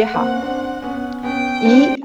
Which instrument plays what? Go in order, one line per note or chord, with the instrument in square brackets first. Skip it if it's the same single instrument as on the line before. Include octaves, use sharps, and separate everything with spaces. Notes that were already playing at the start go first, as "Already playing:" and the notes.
Already playing: [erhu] F#5
[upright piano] A#3 C4
C#4
C4 D4
B3 C#4
[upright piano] B3 C#4 [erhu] G5
[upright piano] C4 D4